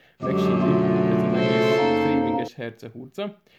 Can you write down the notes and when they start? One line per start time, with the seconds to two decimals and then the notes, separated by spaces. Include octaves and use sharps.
0.23 F#2 D3 G#3 G4
0.62 B2 A3 F4
1.36 C#3 A4 C5
1.79 F#2 A#3 D#4